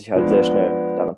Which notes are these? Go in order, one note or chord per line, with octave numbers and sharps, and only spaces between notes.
F3 G#3 B3 D4